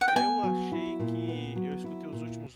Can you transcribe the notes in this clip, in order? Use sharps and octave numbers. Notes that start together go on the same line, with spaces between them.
F#5
G5
B3 G#5
F#3
E4
A#2
B3
F#3
E4
A#2